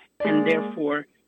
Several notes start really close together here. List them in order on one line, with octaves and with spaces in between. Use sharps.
D5 G#3 A#3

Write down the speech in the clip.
and therefore